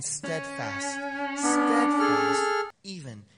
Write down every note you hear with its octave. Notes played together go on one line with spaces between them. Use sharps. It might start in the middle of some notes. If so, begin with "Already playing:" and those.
C#4
B3 D4
G#4 A4 F6